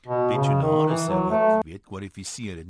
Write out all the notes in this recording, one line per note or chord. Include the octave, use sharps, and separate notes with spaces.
B2
C#3
D#3
E3
F#3
A3